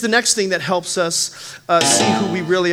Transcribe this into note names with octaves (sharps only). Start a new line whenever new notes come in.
C#3
G2
A2